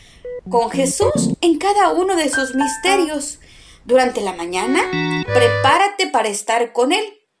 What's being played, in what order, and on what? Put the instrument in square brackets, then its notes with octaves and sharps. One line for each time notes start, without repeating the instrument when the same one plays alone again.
[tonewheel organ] B4
F#3
F#5
F3 C#4
F#2 F#4 C#5 D5 B5 C6
D3 F3 F#3 A3 A#3 C4
[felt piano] G6
A5
C#4
[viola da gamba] F#4
[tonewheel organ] E3 D4 A#5
[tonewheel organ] G#2 [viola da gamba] B4 D5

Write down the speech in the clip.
con Jesús en cada uno de sus misterios. Durante la mañana, prepárate para estar con Él